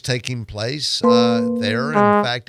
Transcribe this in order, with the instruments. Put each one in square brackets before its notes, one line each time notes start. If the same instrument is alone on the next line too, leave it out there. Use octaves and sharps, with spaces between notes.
[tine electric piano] A#3 [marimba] B4 A5 C6
[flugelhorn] G#3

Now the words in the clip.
taking place uh, there. In fact,